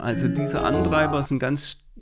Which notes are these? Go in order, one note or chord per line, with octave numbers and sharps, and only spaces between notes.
E3 F3 C#4
G#4 E5
A1 C4 E4 G#4 D#5 G#5
F2 C#4 E4 A4 F#5 C6
F#5 G5 A#5 D6 D#6 F6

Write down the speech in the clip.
Also dieser Antreiber ist ein ganz,